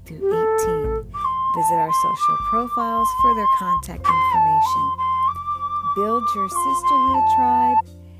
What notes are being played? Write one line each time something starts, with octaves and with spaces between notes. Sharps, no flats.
G4
A4
D6
C6
A5
C6
D6
C6
D6
C6
A5
C6
C6
D6
D6
C6
C6
A5